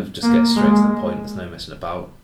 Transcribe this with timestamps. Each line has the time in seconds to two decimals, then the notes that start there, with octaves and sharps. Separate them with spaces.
0.23 A#3
0.56 G#3